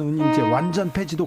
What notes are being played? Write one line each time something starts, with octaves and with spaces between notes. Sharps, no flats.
D#4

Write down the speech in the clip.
운임제, 완전 폐지도